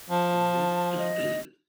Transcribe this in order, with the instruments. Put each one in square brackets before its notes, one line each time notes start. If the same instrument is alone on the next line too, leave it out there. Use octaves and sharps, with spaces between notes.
[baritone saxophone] F3 [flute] A5
[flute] D#5